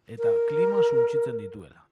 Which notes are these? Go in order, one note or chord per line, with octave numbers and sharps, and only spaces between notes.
A#4